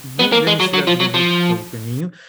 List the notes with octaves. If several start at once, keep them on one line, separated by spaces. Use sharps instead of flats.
B3
A#3
G#3
F#3
F#3
F3
F#3
F3